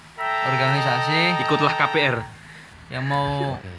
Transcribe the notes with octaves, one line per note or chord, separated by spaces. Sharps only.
A4 E5 G5 A#5
D#5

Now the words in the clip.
organisasi Ikutlah KPR. yang mau